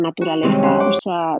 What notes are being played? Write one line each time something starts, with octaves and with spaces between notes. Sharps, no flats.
F#4
F#2 C3 D#3 G3 G#3 C4
C#4 C6 F#6
C5 F#5 D6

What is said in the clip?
naturaleza. O sea,